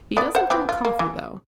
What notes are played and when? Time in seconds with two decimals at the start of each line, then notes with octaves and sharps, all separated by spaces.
0.17 B3 D5
0.35 C5 F#5
0.50 E3 B3 C4
0.69 F4
0.85 A#3
0.99 E3